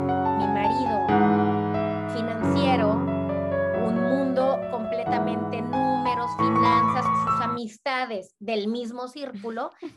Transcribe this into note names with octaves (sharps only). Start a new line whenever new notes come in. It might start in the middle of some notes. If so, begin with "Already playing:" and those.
Already playing: F#2 C#3 F#3
F#5
A5
G#5
A5
G#5
G#2 E3 F#5
E5
F#2 C#3 E3
E5
D5
C#5
A2 F#3 E5
C#5
E5
D5
E5
E5
G#2 E3 F#5
G#5
B5
A2 E3 C#6
C#6
B5
C#6
D6
C#6
E6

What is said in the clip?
mi marido financiero, un mundo completamente números, finanzas, sus amistades del mismo círculo.